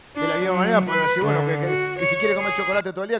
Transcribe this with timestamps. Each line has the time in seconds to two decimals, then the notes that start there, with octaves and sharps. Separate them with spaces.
0.16 D4
0.45 F#3
0.90 B4
1.25 D3
1.67 F#4
1.99 C#5
2.40 G#4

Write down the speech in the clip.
De la misma manera podemos decir, bueno, que, si quiere comer chocolate todo el día,